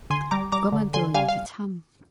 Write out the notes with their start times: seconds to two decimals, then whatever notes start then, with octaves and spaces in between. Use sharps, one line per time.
0.10 D3 G#5 C6
0.31 G3 A#5 D6
0.52 G3 A#5 D6
0.72 D3
0.94 D3 G#5 C6
1.14 G3 F5 G#5
1.29 F5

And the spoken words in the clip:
누가 만들었는지 참